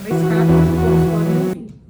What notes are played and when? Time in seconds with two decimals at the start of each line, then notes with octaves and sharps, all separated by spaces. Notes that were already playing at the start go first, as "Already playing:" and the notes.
0.11 E3 F#4
0.23 F#4
0.29 E3
0.36 F#4
0.49 E2 F#4
0.59 E4
0.68 E2
0.78 F#4
0.87 E3
1.07 E3
1.25 F#3